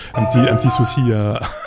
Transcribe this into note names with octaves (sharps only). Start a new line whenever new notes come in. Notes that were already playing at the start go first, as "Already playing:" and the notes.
F#2 B2 D#5 E5 A5
D#4 F#4 C5 E5 F5 D#6
F5 F#5 C6 F6
F6